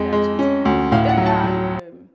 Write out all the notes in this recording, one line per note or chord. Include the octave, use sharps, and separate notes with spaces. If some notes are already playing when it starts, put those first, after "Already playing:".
Already playing: F2 G#3
G#3
C#4
D2
A2 F5
F#5
F#3
A5
F#3